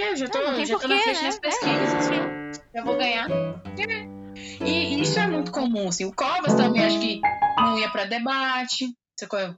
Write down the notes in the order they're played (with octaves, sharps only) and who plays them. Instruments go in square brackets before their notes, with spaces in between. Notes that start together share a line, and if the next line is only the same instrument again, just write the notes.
[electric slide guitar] G2 E3 A#3 [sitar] D3 [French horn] D4 [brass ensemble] F#4 C5
[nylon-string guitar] B3 C#5
G2 E3 C#5 D#5
G2
F#2 E4 A4 B4
D3 D#3 G#3 G4 B4
F3 G#4 G#5
[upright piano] C#3 F#3 G#3 A3 B3
G#3 E4
G#5 C7
G#5
B5 D#6 F#7